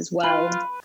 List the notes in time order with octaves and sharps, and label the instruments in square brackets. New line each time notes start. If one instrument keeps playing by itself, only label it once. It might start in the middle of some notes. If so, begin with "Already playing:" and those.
[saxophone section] F4 [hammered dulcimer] B4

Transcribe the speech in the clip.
as well.